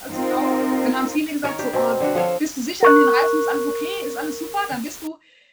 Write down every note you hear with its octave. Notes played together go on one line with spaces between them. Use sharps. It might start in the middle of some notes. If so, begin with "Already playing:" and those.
C4 D#4 F4 A#4
D#3 A#4 C#5
D4 G4
B2 C4
D3 G3 D4 F#4
F3 A4 C#5 F5
A#4 C#6 F#6